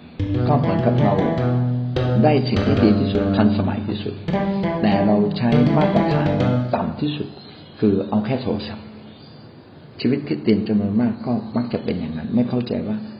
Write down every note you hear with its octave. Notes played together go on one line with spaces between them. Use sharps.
G2
B2
E3
E3
B2
D3
E3
B2
B2
G2
A2
G2
G2
E3
G3
E3
G3
D3
E3
G3
E3
D3
G2
B2